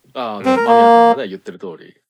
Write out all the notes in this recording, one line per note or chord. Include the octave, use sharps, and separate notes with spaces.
C4
A#4
A#3